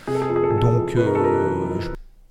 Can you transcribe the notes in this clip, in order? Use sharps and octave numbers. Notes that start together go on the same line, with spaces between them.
C3 G#4
A4
G#4
F2 A4
G#4
A4
E3 G#4
A4
G#4
F2
C3 B4
A#4
A4
F2 A#4
E3
F2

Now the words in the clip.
Donc, je,